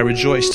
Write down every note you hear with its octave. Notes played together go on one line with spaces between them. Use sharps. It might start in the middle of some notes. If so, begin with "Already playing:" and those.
Already playing: F#4